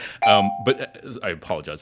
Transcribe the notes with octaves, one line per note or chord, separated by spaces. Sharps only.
F5 G5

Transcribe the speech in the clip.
Um, but uh, I apologize.